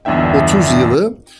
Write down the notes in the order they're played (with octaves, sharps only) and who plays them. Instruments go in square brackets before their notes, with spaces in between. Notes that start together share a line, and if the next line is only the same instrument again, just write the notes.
[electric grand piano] G1 E2 D4 E5 G5